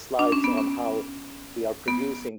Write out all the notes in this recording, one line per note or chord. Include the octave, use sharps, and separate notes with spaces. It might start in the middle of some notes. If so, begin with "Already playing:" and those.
D4
C#4
B3
C#4
B3